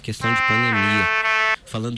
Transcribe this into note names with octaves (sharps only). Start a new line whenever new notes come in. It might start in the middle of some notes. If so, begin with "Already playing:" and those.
C4
A3
A3